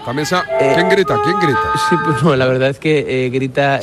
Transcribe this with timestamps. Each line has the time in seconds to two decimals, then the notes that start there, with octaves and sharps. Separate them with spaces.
0.23 G#6
0.48 G4 A4 E5 F5
1.05 G#4 D#6
1.51 A4 D#6 G6